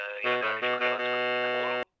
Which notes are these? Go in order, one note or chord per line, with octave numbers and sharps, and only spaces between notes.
B2
A2
B2
B2
B2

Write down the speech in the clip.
jedan gradić u Hrvatskoj na moru.